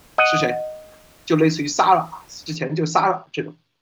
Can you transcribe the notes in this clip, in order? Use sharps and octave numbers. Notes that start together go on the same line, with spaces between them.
D#5 F#5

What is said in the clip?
是谁？就类似于 Sara，之前就 Sara 这种，